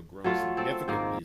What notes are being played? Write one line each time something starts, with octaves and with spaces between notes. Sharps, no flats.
F#3 A3 F4
C4 A4
G#2 D#3 A#3